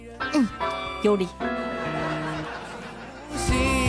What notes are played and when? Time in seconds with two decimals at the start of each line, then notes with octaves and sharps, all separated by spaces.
0.20 B3 C4 D4 E6 G6
0.60 F#3 G#4 C#5 E5 B5 D6
1.40 A#3 B3 F4 F#4 E5 G#6
1.85 D#3